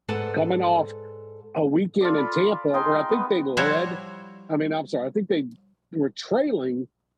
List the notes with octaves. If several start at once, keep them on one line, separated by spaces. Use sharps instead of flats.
G#2 A4 B4 D5 F#5 A5
F4 A4 D5
B5
D#4 G#4 G5 C6
B3 B4
F3 G3 E4 F#4 C5 C#5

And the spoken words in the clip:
coming off a weekend in Tampa where I think they led. I mean, I'm sorry, I think they were trailing